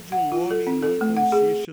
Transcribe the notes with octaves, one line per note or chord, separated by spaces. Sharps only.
F#5
F4
A4
C4
A4
A3
F#5
G#4